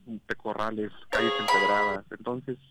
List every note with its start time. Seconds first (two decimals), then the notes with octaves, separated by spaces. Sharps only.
1.13 G#4 C#5 F5
1.48 B5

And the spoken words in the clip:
corrales, calles empedradas, entonces...